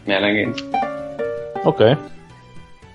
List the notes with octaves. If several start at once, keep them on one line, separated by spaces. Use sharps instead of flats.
E4
C#4
G5
C#4 D5 F5
A#4 D5
G4
D4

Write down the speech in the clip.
mielenkiinto. Okei. Okay.